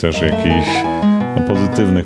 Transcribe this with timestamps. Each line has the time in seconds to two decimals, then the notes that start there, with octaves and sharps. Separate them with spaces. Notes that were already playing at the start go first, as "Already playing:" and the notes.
0.14 F#2 D#5
0.31 A3 E5
0.50 D#3 G#5
0.67 E4 G#5
0.75 F#5
0.84 E2 G#5
1.02 G#3
1.20 B2
1.37 B3
1.55 B2
1.72 B3